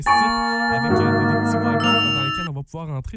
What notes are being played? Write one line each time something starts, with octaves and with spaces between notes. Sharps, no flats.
A#3 G#5 C#6 A6 D7
G#1 F#4
E6 F7